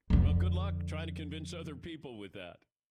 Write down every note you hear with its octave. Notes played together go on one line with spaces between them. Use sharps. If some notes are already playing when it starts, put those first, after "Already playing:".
F2 D3